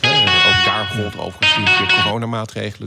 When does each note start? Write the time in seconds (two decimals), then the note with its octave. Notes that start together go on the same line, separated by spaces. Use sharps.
0.04 G#4
0.28 F#4
1.43 D#4
1.67 F#4
1.90 F#4